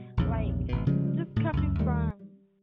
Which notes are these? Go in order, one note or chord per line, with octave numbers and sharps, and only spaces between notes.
A#1 E2 C#3
G#1 B2
C#3 F3 G3 G#3
A2 D3
C#2 F#2
D#2 D#3 G3 A3